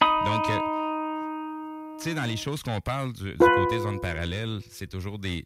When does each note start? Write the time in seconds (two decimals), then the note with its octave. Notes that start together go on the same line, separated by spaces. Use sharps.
0.01 D#4 B5 D#6
3.40 F4 B4